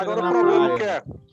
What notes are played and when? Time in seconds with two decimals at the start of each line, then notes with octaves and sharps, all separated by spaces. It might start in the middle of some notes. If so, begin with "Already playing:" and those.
0.15 F4
0.41 G4
0.53 F4